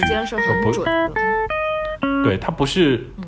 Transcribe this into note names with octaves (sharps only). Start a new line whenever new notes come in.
G5
A#4
E4
A4
D#5
C#4